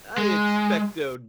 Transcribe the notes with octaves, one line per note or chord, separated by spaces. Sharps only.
G#3